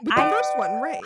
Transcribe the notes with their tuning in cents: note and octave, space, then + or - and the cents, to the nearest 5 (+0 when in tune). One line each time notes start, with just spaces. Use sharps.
B4 +40 D5 +40 G5 -45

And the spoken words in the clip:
with I the first one, right?